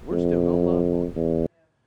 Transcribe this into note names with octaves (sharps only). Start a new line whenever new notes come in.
F2
E2